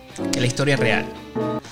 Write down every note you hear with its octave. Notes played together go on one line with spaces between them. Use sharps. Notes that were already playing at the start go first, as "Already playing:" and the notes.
G#2 F#3 C#4 E4
B2 A3 D#4
B2 A3 D#4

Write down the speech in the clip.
que la historia real.